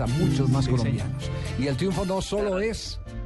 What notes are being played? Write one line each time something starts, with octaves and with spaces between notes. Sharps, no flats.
C3 D#3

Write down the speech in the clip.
a muchos más Sí, colombianos. Y el triunfo no solo es